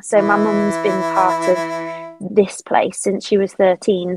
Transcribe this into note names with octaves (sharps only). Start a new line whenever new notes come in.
E3 E4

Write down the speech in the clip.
So my mum's been part of this place since she was 13.